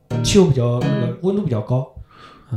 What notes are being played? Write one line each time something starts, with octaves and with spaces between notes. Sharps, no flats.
A#2 D#3 G3
C#3 E3 G#3